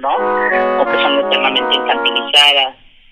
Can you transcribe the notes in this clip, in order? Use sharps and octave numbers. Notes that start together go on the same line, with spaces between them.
G#3 D#4 F#4 B4
G#3 B3 F#4 C#5
A#3 C#4 F4 C#5
G#3 D#4 F#4
A#3 D#4 F#4 B4
A#3 C#4 F4 A#4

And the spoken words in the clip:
¿no? O que son extremadamente infantilizadas.